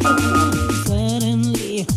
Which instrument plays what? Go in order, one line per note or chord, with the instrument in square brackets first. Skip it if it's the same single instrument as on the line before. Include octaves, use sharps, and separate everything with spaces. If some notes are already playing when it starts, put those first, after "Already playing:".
[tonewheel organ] A#3 D4 [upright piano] D#6 F6